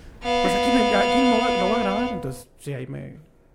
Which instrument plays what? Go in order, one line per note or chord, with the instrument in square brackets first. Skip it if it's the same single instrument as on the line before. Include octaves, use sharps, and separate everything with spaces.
[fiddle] B3 F5